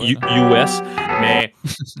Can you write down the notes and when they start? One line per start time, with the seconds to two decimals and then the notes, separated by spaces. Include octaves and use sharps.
0.23 F#3 B3 G4
0.98 G#4
1.09 F#3 B3 A4